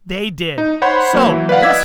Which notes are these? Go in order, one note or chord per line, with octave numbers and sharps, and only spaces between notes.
D#4
C5 C#5 F#5 B5 C6 G6
F#3 A#3
E3 F#3 E4
B4 D5 F5 F#5
D#5 F#5 D6 E6 G#6 B6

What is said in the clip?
they did. So this